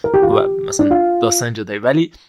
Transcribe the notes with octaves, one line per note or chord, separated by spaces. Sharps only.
A#4
G4
F4
G4
D4
F4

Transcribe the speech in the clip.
و مثلا داستان جدایی ولی